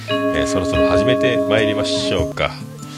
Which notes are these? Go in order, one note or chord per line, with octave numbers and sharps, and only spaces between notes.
C#4 G#4 D#5
C#4 G#4 D#5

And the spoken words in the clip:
えーそろそろ始めてまいりましょうか。